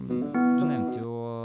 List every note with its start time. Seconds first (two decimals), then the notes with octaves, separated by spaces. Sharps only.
0.09 B2
0.22 D3
0.35 E3 B3
0.61 F#3
0.65 E3
0.89 B2